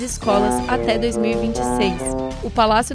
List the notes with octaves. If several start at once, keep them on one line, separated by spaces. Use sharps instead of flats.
B2
A#2
A#2
B2
C3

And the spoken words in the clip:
escolas até 2026. O Palácio